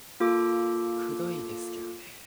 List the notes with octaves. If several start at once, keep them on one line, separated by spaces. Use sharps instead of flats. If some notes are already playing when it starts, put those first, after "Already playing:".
A#3 F4 A4 D6